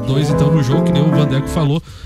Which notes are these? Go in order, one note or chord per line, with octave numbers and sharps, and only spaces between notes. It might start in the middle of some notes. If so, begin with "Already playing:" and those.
Already playing: G#3 B3 D4
C3
D3
E3 G#3 C4 G#4 B4
B2 F3 A3 E4 G#4
D3 A3 C4 E4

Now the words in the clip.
2 então no jogo, que nem o Vandeco falou